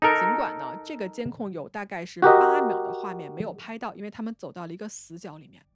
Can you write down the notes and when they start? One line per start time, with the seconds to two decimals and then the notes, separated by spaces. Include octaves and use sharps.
0.02 D#4 A4 A#4
2.22 F#4 G4 A#4 D#5